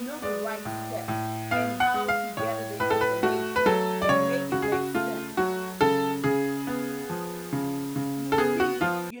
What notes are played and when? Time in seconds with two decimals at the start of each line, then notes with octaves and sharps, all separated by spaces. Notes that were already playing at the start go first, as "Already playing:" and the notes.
Already playing: B3
0.22 G#3 D5
0.65 A2
1.08 A2
1.51 B3 F5
1.80 F#5
1.94 G#3
2.08 F5
2.37 A2 C#5
2.80 A2 B4
2.90 A4
3.01 B4
3.23 A3 F#4
3.56 B4
3.66 F#3 A4
4.02 D5
4.09 C#3 C#5
4.52 C#3 F#4
4.62 G#4
4.72 F#4
4.95 A3 F4
5.37 F#3 F#4
5.81 C#3 A4
6.24 C#3 G#4
6.67 B3
7.10 F3
7.52 C#3
7.96 C#3
8.32 A4
8.38 B3 G#4
8.60 F#4
8.81 F3 F4